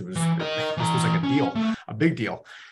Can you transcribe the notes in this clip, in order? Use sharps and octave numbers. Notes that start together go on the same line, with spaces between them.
E3
A#4 D#5
E3 A#5
C#4
A3